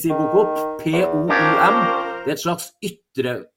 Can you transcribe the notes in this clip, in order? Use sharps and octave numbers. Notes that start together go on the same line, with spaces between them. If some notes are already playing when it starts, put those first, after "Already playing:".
D#3
E2
F3 C#4 D4 G4 A#4 C5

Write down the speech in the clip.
sin bok, POUM. Det er et slags ytre